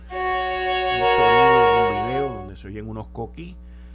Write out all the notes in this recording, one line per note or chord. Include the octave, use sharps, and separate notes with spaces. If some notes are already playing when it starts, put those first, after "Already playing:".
F#4 C#5
A#4